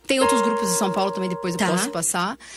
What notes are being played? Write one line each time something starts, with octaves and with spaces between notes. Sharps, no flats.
A#4 C#5 A#5 C6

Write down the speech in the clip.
Tem outros grupos em São Paulo também, depois eu tá. posso passar.